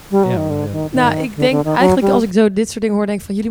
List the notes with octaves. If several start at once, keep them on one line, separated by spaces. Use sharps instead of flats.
G3
F#3
D#3
D3
D#3
D#3
D3
D3
D#3
F#3
G3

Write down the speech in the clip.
Ja, nou ja. Nou, ik denk eigenlijk als ik zo dit soort dingen hoor, denk ik van jullie